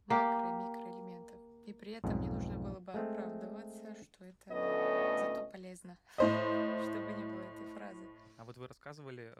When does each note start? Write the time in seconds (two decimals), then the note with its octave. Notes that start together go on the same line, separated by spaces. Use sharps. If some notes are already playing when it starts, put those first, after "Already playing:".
0.10 A#3 G4
2.04 B1 F2 G#2
2.94 G#3 A3 C4
4.51 D2 A2 A3 B3 C#4 D#5
6.18 A2 C5 D#5